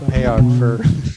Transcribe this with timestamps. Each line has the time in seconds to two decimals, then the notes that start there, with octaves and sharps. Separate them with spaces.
0.16 A3
0.27 C#4
0.38 B2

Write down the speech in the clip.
payout anymore. for